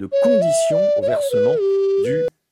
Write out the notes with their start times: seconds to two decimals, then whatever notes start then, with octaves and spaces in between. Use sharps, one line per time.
0.12 C#5
0.42 E5
0.72 D5
1.02 C#5
1.08 E5
1.17 D5
1.23 C#5
1.30 B4
1.61 G4
2.04 B4